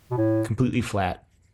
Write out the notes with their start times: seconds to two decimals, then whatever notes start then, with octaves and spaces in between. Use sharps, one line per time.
0.11 B2
0.17 A2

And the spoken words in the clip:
completely flat.